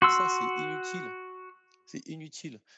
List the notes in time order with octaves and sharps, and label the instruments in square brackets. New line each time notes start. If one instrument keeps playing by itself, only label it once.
[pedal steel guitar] F#4 C6 E6